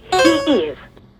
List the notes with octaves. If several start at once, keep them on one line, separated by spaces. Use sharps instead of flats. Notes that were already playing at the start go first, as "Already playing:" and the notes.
F#4
C5
C#5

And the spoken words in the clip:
he is